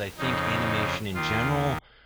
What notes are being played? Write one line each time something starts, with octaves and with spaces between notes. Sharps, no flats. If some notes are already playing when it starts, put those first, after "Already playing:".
F2 C#3 D#4
D#2 D#3 F4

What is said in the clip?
I think animation in general,